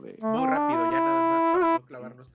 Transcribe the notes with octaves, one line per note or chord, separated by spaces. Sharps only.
A3
C4
D4
E4
E4
F#4
E4